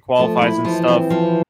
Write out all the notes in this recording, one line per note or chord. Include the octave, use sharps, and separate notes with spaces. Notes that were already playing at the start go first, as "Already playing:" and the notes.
F3 A3
E4
E3 F3
C4
F3